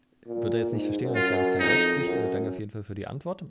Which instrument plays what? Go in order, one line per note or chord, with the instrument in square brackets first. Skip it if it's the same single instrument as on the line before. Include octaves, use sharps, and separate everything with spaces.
[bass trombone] A#2
G#2
F#2
[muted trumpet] F4
[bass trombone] F#2
[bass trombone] F2 [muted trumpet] D#4
[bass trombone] F#2